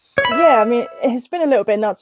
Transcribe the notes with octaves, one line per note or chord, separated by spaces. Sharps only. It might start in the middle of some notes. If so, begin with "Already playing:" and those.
C#5
B5
E5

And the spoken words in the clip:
Yeah, I mean, it's been a little bit nuts.